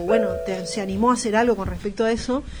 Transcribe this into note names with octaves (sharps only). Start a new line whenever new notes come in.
A4 B4 C#5 E5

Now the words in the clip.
bueno, te- se animó a hacer algo con respecto a eso,